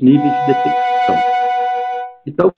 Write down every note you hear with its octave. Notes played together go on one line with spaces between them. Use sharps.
B4 F#5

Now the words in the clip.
níveis de detecção. Então,